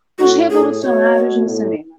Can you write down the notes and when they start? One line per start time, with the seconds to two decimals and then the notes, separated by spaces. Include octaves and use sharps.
0.18 A2 F#4
0.50 A2 G#4
0.82 B2 C#5
1.46 A2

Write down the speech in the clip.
os revolucionários no cinema.